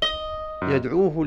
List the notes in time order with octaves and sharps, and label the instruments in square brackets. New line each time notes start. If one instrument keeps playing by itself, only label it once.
[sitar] D#5 [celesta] G7
[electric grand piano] F#2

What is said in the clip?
يدعوه